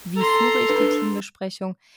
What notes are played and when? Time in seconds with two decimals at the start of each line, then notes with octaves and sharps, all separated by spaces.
0.16 A4 A#5 C6
0.69 D4 B4